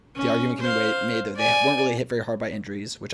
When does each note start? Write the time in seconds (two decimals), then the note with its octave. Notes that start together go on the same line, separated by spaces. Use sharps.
0.16 C#4
0.61 C5 F5
1.36 D5 G#5